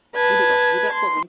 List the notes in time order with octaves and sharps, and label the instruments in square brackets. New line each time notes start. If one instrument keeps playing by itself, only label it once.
[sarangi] B4 [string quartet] A5 G#6
[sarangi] C6